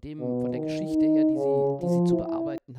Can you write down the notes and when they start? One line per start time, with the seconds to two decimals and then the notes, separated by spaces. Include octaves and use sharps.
0.19 B2
0.53 D#3
0.89 D#4
1.35 C#3
1.81 F3
2.12 E4